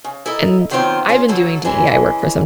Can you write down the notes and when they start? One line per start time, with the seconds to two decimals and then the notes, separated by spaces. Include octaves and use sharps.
0.04 C#3
0.26 E4 A4 A#4 D#5
0.71 A#2 D#3 F#3 B3 C4 F4
1.09 C#4 F4 G#4
1.28 D3 F#3 A#3 A4
1.65 E3 G#3 C#4 G#4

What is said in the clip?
And I've been doing DEI work for some